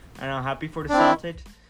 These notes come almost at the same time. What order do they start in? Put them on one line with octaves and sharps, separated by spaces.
D4 C4 E4